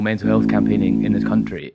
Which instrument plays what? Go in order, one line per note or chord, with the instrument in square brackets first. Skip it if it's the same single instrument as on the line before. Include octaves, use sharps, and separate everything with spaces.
[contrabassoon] A1